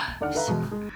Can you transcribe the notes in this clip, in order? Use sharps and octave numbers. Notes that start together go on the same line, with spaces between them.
D#2 D3 D5 F#5 F6
A4 B4 E5 F5 A#5
B2 G#3
G#3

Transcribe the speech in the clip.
все, это